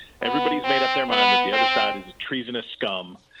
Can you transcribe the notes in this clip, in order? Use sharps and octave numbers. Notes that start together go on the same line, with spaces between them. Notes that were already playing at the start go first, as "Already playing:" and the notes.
B3
C4
B3
C4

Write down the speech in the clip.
Everybody's made up their mind that the other side is a treasonous scum,